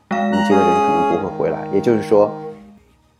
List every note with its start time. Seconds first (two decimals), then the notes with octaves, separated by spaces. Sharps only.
0.11 G#3 F5
0.32 A#5 F#6
0.51 C#4 G#4 D#6
1.15 D#3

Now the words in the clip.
你这个人可能不会回来，也就是说，